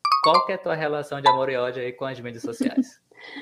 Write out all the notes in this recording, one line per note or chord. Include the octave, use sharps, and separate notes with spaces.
D6
C#6 D#6
C#6
C6 D6
A5 B5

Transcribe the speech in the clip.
Qual que é a tua relação de amor e ódio aí com as mídias sociais?